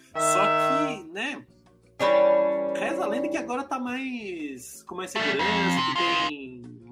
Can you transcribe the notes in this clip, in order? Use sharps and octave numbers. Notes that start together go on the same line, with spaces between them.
D#3 E5
E3 G3 C#4 D4
G3 A3
F2
C3
G#3 F4